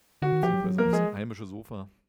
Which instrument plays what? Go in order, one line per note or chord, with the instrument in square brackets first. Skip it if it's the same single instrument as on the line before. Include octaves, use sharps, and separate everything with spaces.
[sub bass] D3 [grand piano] F#4
[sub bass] D#3
[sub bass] F3 [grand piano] G4
[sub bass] F#3
F#3
[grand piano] A#3 A#4
[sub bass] F3
[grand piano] G#3 G#4